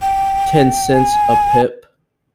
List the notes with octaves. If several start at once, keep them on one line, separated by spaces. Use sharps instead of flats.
G5
G#5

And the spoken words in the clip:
10 cents a pip.